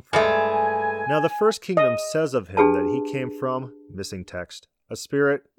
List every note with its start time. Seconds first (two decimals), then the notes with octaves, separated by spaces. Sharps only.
0.13 G2 G#3 A3 G#5
1.77 D#5
2.57 D4 G4 G#4 B4 A5